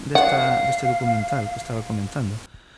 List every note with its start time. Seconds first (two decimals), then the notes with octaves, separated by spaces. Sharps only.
0.15 F5 F#5